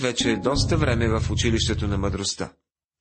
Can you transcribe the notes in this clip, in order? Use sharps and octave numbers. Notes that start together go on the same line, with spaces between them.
C4 C#4
E1 A1 G#2 C3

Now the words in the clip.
вече е доста време в училището на мъдростта.